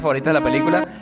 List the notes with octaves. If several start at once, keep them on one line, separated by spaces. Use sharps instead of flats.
D#4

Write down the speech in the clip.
favoritas de la película,